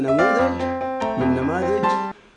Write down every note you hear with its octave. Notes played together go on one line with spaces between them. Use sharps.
E5
C4 D5 F5
F2
C4
C4
A3 G5 A#5
F2
F2
C4
G3 A5 C6